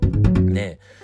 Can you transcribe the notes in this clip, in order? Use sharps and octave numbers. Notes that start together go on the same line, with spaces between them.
F#2
G#2
F#3
F#2